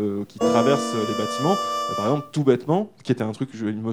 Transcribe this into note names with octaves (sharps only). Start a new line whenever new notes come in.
A#3 E4 B4 D5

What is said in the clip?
qui traverse les bâtiments, bah, par exemple tout bêtement, qui était un truc, il me